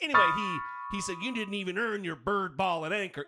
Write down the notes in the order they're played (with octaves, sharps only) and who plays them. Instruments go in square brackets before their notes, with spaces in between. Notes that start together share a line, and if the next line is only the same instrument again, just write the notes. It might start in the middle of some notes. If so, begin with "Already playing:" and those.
[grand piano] B5 C#6 D#6 F6 A6